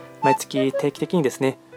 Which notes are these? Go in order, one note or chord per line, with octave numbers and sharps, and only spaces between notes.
A5
D#5
C#5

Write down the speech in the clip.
毎月定期的にですね